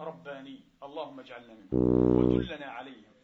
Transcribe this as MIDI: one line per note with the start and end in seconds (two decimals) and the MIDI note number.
1.73 2.38 35